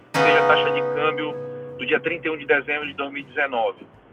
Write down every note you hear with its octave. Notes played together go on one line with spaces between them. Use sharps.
C#3 B3 C#4 D#4